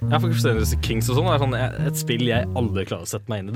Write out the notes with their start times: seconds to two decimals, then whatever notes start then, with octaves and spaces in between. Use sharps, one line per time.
0.02 A#2
0.56 D#2
0.85 A#1
1.78 D#3
2.35 F#2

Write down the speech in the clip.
Ja, for Crusader Kings og sånn er sånn et spill jeg aldri klarer å sette meg inn i.